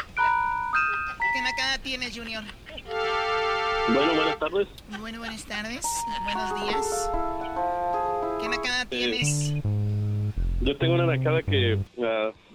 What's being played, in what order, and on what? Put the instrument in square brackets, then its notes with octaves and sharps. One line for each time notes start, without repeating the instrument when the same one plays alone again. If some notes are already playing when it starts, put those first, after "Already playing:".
[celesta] A#5 B5 F#6 D7
D#6 F6 G6 D#7 E7
A#5 B6
[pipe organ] G4 A4 F5
[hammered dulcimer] A#5
F#4
G#4
A4
F5
E4
F#5
F3
G#4
E4
C#6
[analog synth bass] D3
G#2
F1
C3
G2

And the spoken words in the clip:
¿Qué nacada tienes, Junior? Bueno, buenas tardes. Bueno, buenas tardes. Buenos días. ¿Qué nacada Eh, tienes? Yo tengo una nacada que ah,